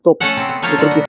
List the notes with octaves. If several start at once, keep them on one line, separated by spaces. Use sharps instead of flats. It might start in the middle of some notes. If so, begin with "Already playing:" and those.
A3 C#4 A4 F#5
C3 C4
B3
F3 A3 A#3 F4 C#5
D3 F#4
B3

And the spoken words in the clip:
топов. Для других